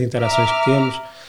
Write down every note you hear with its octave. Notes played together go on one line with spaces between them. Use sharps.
E5 A#5 D6 F6